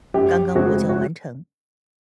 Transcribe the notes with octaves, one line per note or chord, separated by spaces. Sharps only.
F#2 G4
C#3 F3 G#3 C4 F#4
F#4